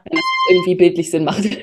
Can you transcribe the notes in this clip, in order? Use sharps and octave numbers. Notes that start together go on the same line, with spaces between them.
C6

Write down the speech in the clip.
Wenn das jetzt irgendwie bildlich Sinn macht.